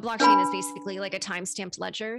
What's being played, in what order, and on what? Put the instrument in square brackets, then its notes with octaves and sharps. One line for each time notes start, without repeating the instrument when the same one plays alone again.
[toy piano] D4 B4 G#5 B5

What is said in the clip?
blockchain is basically like a time-stamped ledger.